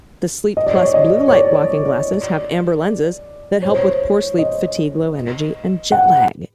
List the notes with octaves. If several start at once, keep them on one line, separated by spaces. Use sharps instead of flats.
D#5
D5
C#5
D5
D#5
C#5
D5
C#5
C5
C#5
D#5
F#5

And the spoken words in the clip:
The Sleep Plus blue light blocking glasses have amber lenses that help with poor sleep, fatigue, low energy, and jet lag.